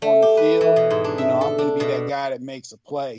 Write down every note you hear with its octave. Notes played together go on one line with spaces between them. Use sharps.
A3
G4
B4
E3
B2
G#2
D4
E5
A4
D4
B2